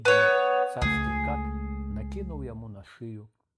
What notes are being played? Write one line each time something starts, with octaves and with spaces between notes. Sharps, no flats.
B3 C#5
C#2 A3 G#4